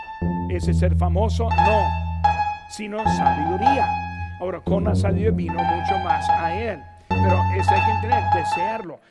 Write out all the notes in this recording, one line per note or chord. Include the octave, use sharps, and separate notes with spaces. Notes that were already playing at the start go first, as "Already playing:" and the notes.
Already playing: A5
F2
E2
A5
G#5
A5
G#5
A5
F2 G#5
G5
G#5
G5
G5
G#5
F2
F#2
F2
F2
A5
G5
G#5
G5
G#5
G#5
F#2 A5
A5
A5
G#5
A5
G#5
G#5
A5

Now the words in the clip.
Ese ser famoso, no. Sino sabiduría. Ahora, con la sabiduría vino mucho más a él. Pero ese hay que entender, desearlo.